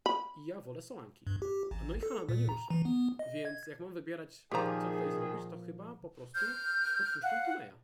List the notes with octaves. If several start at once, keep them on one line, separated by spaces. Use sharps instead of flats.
B5
G2
G4
A1
A4
A#2
A#5
E3
B3
D#5
G#6
A#2 D#3 F3 A#3 G4 G#4 A#5
F6 G6
F5 F#5 F#6